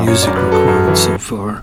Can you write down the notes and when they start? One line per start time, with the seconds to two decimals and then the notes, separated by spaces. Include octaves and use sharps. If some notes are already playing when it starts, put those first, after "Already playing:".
0.07 F#2 C#5
0.23 F#2 D5
0.37 B4
0.47 F#3 A4
0.68 F#2
0.88 E3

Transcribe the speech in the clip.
of music recorded so far.